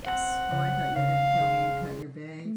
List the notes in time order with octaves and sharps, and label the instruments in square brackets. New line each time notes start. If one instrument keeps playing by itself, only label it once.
[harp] C4 [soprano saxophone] F#5
[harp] C#3
[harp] C#3 [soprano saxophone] F5
[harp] G#3